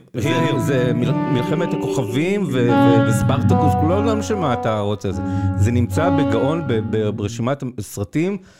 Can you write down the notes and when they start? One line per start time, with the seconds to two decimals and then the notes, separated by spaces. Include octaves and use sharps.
0.25 C#3 E4
0.45 D3
0.60 E3
0.65 D3
0.86 D3
1.00 F#3
1.06 E3 D4
1.27 F#3
1.46 G3
1.60 G3
1.67 F#3
1.87 G3
2.08 F#3
2.28 F#3
2.49 C#3
2.59 B2
2.69 A#2 C#4
3.10 G2
3.29 B2
3.36 A#2
3.43 G2
3.50 F#2 B3
3.91 C#4
4.32 B3
5.13 G2 C#4
5.24 F#2
5.36 G2
5.94 C#4
6.66 G2
6.75 A#2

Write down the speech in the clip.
זה מלחמת הכוכבים וספרטקוס, לא משנה מה אתה רוצה, זה נמצא בגאון ברשימת סרטים